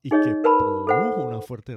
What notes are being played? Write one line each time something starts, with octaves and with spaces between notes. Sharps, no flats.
D#4 G#4 C#5 D#5
A#4 B4 A5 B5
A4 C5 F#5